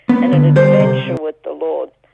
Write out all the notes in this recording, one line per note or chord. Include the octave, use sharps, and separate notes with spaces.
B3
D3
G3 C5
C3